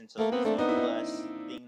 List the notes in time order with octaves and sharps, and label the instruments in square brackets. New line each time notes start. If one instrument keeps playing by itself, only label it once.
[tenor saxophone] A3 [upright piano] A#3
[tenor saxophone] B3 [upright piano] C4
[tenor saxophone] A3 [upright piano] D4
[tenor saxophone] B3 [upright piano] D#4
[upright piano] E4
D#4